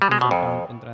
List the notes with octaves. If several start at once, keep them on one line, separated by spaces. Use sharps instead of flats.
G3
G#3
B2
F2